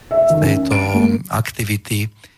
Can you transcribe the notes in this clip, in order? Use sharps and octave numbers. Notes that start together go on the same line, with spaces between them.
E5
D#3
C#4
D7
A#3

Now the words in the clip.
z tejto aktivity